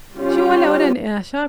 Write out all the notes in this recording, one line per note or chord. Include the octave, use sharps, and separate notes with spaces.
G3 C#4 F4 G4